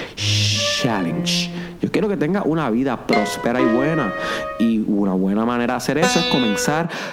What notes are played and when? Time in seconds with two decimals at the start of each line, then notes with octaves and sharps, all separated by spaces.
0.16 G#2
0.56 D5
1.07 F3
3.10 A#2 G#4 B4 F5 B5
3.59 E4 C#5 D#5
6.02 B3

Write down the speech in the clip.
Challenge. Yo quiero que tengas una vida próspera y buena. Y una buena manera de hacer eso es comenzar